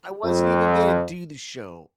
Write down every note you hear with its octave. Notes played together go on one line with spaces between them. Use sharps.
F2